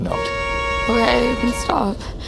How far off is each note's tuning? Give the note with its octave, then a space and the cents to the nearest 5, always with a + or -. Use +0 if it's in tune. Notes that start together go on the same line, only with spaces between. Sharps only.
A#4 +0 C#5 +0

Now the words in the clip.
note. Okay, you can stop.